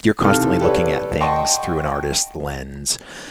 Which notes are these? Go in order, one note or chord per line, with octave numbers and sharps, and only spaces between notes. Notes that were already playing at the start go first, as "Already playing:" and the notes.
C2 D#3 E3 A4 F5 F6
G4 A4 B4 C#5 D5
D#5 F#5 G5 A5 C6 C#6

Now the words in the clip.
you're constantly looking at things through an artist lens.